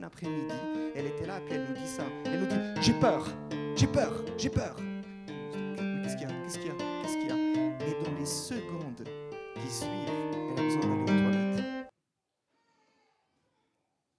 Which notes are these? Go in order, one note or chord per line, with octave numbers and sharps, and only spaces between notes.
D#3
D#4
A#3
D3
D3
C4
C4
D3
C4
G#3
D#3
D#2
D2
D3
D2
A#3
F2
F2
G3
G3
D3
G3
G3
C3
F3
F3
D4
D#4
D#4
C3
D3
F2
F2
F3
F2
D3
G4
A#2
D4
D#3
F4
D#3
G#2
G3
C4
C4